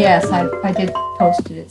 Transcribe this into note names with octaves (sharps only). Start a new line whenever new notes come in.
D5
G#4
B4
F#4
E5
C6
F5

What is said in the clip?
Yes, I, I did posted it.